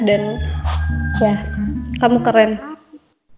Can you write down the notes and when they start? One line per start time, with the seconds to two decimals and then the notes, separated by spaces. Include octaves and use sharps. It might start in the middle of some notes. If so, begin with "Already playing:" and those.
Already playing: B3
0.12 D3
0.38 D#2
0.63 D#2
0.89 D3 A#3
1.15 D3 G#3
1.41 D2
1.57 G#3
1.66 D2 D4
1.75 B3
1.92 D3 B3
2.09 A#3
2.17 D3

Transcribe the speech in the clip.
Dan ya kamu keren